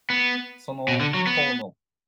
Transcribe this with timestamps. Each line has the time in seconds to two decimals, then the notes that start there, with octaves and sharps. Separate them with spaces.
0.10 B3
0.88 B2
1.00 D3
1.14 F#3
1.27 B3